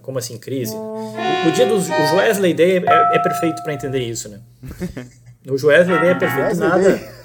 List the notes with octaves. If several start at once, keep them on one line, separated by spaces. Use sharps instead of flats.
A3
F4 F#4
G4
D#5 G5 A#5
F5 E6
D3 F#4 A#4 E5
C3 C#4
C3 F3 A3 C#4 F#4